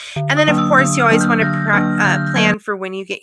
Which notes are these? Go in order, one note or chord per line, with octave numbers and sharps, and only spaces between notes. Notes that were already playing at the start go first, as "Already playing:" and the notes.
D3
D#6
F#3 A#3 D4
E6
D3 E6
F6
F#3 A#3 D4
G6
D3 A#6
F#3 A#3 D4 F6
D3 G6
F#3 A#3 G#6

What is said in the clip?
And then, of course, you always want to pr- uh, plan for when you get